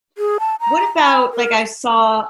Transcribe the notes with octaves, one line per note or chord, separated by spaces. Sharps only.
G#4
A5
A#5
B5
A#4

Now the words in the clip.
What about like I saw?